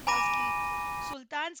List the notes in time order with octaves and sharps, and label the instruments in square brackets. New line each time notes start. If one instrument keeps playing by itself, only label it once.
[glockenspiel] G#5 A#5 B5 D6 A#6 D#7